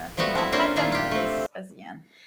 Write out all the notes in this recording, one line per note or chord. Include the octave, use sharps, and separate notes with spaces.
F3 G3 A3 B3 F#4
C4 E4
A#3 C#4 D4 F4 A#4 C5
A#2 D#3 D4 E4 F4 G#4
F4 G4
A3 C4